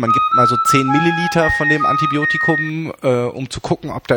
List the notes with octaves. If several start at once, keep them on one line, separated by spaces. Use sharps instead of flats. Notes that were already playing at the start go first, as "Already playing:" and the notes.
D#6
E6
G#5
A#6
D#6
A#6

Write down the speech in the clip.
Man gibt mal so 10 Milliliter von dem Antibiotikum, äh, um zu gucken, ob da